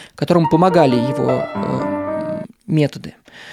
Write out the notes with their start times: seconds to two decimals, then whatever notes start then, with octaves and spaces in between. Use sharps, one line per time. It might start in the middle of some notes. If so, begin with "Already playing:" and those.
0.44 A#5
0.71 A#4
0.91 D4
1.29 E5
1.55 G2
1.79 D4
2.07 D#4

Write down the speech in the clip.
которым помогали его э, методы.